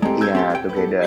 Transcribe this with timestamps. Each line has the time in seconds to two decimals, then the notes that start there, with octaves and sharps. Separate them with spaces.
0.02 G#3 C4 G4 A4 A#5
0.21 E6 G6 G#6
0.35 C4 G4 A4
0.55 G5
0.74 B3 G4 A4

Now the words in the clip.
Iya Together.